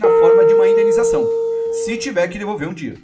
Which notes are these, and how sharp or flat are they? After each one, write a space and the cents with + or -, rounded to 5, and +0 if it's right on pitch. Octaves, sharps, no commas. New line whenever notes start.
A#4 -30